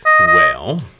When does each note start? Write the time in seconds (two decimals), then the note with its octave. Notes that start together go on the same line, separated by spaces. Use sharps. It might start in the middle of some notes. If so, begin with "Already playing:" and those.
0.05 D#5
0.27 D#5